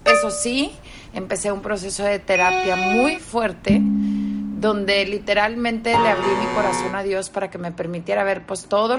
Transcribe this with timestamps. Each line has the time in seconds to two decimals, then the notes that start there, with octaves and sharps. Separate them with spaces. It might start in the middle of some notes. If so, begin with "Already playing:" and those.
0.06 D5 D#6 A6 D7
2.35 F#4 F#5 D#7
3.69 G#3 A3 C#4
5.94 F2 C#3 A#5
6.22 B2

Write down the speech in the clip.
Eso sí, empecé un proceso de terapia muy fuerte donde literalmente le abrí mi corazón a Dios para que me permitiera ver pues todo